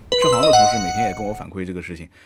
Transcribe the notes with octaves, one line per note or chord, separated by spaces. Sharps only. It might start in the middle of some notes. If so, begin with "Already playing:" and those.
B4
C6
E6
D#5
F#5